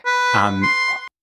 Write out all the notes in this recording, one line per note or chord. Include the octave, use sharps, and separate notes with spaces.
B4
C6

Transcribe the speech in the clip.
Um,